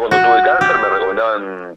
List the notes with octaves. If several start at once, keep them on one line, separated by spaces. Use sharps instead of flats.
F#4
G4